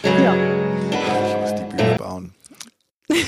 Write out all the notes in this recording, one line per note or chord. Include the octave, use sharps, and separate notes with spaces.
G2 C#3 F#3 G#3
D4 F#4 B4
D#2 G#2
F#2 A#2 A3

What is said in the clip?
ja. Ich muss die Bühne bauen.